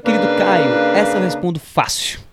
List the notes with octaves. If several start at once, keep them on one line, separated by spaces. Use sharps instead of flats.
C#3 A#3 D4 B4